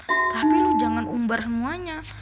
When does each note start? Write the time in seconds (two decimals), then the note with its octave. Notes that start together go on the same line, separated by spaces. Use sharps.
0.09 F#4 E5
0.42 D#4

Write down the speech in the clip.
Tapi lu jangan umbar semuanya.